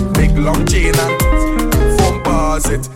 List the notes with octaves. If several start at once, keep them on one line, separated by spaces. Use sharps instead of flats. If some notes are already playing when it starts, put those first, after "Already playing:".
Already playing: G3
D#3
D4
F4
G#4
C5
D#4
A#3
G#4
C5
D4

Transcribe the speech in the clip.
Big long chain and foam bars it.